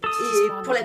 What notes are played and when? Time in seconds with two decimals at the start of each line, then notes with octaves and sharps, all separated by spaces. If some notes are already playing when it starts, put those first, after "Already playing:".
0.04 A4 D#6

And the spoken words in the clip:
petite Et histoire. pour de- la